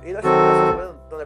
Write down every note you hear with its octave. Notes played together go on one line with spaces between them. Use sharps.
D#3 F#3 C4 F#4 A4